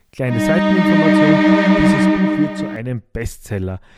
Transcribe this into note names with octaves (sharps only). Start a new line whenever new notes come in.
G3 D#4